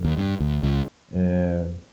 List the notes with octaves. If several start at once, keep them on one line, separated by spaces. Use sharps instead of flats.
D#2
G2
D2
C#2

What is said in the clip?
Assim. É,